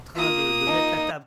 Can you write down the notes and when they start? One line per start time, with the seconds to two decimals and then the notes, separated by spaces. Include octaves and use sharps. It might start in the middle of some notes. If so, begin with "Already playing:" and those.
0.15 A#3 F4 D#6
0.67 D#4